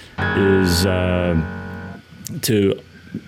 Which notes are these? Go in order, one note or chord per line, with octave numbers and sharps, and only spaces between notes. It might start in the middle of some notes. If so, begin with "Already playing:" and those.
F#1 G#6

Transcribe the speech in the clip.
is uh, to